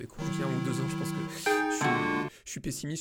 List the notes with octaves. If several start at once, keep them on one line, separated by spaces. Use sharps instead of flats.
D#3 F#3 E4
D#4 G#4 G5 A6
D3 G#3 A#3 F4 F#4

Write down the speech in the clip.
Quand je dis un ou deux ans, je pense que je suis je suis pessimiste